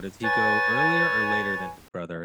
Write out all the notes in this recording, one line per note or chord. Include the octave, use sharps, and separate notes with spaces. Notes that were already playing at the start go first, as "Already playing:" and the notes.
B4 C#5 G#5 A6